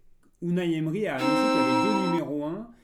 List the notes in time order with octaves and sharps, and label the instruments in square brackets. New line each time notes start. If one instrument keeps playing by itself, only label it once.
[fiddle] C4 E6 [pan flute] D#4